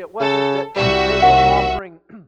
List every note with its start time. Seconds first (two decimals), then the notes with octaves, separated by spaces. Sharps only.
0.20 C#3 A4
0.76 C2 G3 F#4 E5
1.22 D#2 F#5